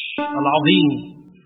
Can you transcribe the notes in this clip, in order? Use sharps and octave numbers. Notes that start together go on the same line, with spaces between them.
D4